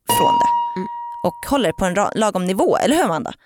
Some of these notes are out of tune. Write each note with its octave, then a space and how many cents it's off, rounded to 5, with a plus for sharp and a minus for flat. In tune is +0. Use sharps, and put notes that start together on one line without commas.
A#5 +30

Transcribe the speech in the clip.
från det. Mm. Och hålla det på en lagom nivå, eller hur Amanda?